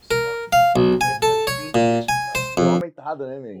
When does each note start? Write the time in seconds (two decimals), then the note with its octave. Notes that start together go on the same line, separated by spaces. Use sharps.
0.11 A#4
0.53 F5
0.76 B1
1.01 G#5
1.22 A4
1.47 C#5
1.75 A#2
2.09 G#5
2.35 C5
2.57 F2